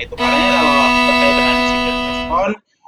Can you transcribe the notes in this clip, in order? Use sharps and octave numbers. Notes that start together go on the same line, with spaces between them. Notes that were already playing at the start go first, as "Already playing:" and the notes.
B3 E5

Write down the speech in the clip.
itu. Makanya kalau terkait dengan insiden respon